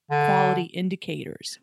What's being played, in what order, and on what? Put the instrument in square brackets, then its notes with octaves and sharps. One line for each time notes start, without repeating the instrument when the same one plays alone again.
[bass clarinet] D3